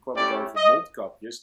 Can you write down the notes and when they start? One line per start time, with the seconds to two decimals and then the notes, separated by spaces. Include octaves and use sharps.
0.15 A3 C#4 E4 G4 D5
0.56 D#5